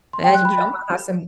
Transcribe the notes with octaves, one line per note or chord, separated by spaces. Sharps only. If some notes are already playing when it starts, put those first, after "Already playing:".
C6
G5
F#6
B5